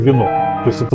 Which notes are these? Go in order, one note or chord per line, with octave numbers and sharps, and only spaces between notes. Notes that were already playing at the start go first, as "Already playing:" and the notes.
Already playing: A#3
D#3 G#5
G5
E5
G2 G5
D#3 D#6